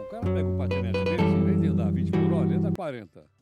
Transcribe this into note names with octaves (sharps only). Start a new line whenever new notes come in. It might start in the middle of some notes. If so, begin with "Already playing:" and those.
Already playing: C5
F#2 F#3
B4
B4
B4
F#2 E3 G3 A4
G2 E3 G3 F#4